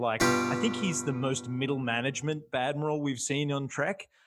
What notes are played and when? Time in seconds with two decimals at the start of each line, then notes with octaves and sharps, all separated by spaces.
0.20 G2 B2 G3 F4 G4